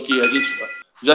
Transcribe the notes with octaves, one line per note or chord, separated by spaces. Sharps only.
F6
D#7
B6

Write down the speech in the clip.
que a gente já